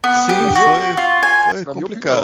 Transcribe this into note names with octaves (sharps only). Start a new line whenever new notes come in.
B3
G4
F#4
F4
G#5